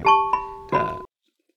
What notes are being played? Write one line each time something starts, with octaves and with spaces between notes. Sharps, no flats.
G4 A5 C#6
B5
F#4 B5